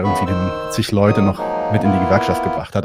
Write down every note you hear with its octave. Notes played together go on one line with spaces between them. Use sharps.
F#2 C#3 B3 B5 C#6
D#3 C5 E6
E2 D#3 F#3 D#6
F3 F#3 G#3 A#3 D#4
A#3 B3 E4 F4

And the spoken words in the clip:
irgendwie den zig Leute noch mit in die Gewerkschaft gebracht hat.